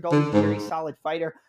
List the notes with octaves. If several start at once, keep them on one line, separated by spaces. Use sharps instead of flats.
D3
G#2